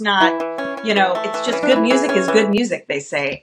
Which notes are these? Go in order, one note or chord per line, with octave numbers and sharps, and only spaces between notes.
E3 E4
E3
C#4
C#4
E3
A3
E3
C#4
E3
D4
E3 E4
E3 G#4
C#4
E3